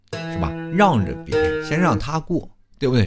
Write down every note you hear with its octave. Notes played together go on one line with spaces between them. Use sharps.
E3
D#3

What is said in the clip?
是吧？让着别人，先让他过，对不对？